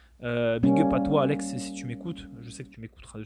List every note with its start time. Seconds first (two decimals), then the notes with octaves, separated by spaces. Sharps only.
0.63 G3 A#3 C#4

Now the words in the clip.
Euh, big up à toi Alex si tu m'écoutes, je sais que tu m'écouteras de